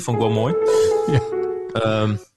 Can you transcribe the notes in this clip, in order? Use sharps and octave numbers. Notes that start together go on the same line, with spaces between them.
G#4
G#4
B4
A4
A4
B4
A4
G#4
G#4
F#4